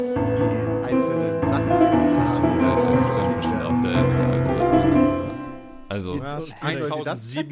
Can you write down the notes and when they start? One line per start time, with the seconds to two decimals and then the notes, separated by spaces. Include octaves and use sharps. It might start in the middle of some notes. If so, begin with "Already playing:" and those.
Already playing: B3
0.16 A1
0.40 A1
0.66 E3
0.91 E3 C4
1.16 E3
1.42 A1
1.67 E3 F4
1.81 E4
1.92 E2 D4
2.17 E1
2.43 E2 E4
2.60 C4
2.67 E1
2.77 B3
2.93 E1 C4
3.19 E2
3.44 E2
3.69 B2
3.94 C2 C4
4.02 B3
4.16 C2 B3
4.45 C2 G4
4.60 F4
4.70 C2 E4
4.84 D4
4.95 C4